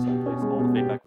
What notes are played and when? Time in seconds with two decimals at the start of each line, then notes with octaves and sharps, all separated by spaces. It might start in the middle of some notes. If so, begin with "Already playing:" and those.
Already playing: B2
0.09 G4
0.26 C#4
0.42 G#3
0.59 B2
0.76 G4